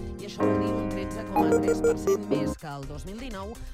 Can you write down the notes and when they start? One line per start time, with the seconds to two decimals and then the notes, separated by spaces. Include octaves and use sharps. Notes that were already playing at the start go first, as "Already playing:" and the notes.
Already playing: A#2 G3
0.40 G#2 G3 C4
1.35 G#2 G3 A#3 D#4 G#5
1.52 A#4
1.68 A#4
1.84 A#4
2.07 G4
2.31 D3 G#3 C4 D#4